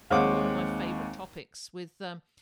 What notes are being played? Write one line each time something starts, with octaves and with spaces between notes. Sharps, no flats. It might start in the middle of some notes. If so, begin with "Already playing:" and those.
D#2 G#3 C4 C#5 F#5 D6